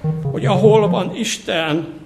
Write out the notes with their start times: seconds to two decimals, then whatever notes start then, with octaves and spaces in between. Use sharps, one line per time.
0.04 D#3
0.25 C#3
0.45 C#3
0.55 C#3
0.65 D#3
0.86 F3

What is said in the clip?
hogy ahol van Isten,